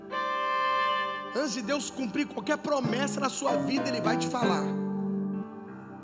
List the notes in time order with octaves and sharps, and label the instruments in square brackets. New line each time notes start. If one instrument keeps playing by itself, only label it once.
[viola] C5 D5
[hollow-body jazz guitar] D3 G#3 F4
F#2 C#3 D#4 D5 F5 B5
B2 B3 D#4 F4
F#2 E3 B3 G5
D3 G3 A#3 G4 A4 C5